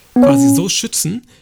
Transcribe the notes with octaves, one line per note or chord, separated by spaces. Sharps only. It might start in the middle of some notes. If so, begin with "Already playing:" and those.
B3
C#5
C#4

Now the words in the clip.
quasi so schützen